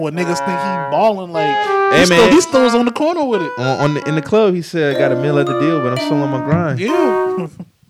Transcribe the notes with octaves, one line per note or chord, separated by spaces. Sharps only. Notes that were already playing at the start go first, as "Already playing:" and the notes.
C#3
G#4
G4
E4
A#3
B4
F6
B5
C#4
D4 F4 C5 D5 D#5
D5 D#6
D4 D#4 E5 D7 F#7
D#4 F#4 C6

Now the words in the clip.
When niggas think he balling, like he, Hey, still, man. he still was on the corner with it. on, on the, in the club, he said, "I got a meal at the deal, but I'm still on my grind." Yeah,